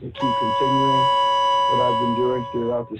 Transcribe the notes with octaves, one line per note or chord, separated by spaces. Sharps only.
C#5 B5